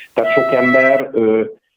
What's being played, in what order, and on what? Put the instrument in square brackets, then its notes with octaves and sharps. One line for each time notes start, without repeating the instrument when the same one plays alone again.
[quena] E5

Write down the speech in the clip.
Tehát sok ember ö,